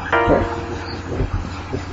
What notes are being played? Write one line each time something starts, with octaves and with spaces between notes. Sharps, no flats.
E4 F4 A#4 D5 G5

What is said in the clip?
对。